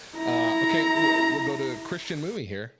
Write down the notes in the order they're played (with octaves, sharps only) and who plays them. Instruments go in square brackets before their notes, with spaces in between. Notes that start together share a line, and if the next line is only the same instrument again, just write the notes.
[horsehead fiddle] E4 A#5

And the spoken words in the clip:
Uh, okay, we'll go to Christian movie here.